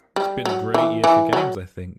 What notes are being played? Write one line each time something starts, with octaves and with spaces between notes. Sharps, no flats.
G3
F#3
E3
E3
F#3